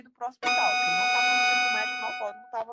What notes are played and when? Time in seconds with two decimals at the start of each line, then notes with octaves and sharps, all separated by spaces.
0.43 F#5 D#6